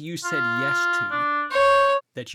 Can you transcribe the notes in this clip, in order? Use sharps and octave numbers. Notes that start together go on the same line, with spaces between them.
F4
D4
C5 C#5